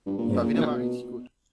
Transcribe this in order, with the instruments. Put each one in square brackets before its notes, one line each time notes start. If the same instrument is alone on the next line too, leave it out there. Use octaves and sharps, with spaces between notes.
[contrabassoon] G2
A#2
C#3
A#2
B2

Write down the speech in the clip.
Ja. War wieder Ja. mal richtig gut.